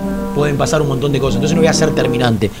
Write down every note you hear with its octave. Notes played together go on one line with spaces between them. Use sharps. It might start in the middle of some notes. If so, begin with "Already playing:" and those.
Already playing: G3
A#3
F3
A#3
F3
D#3
G2
G3
D#3
D#3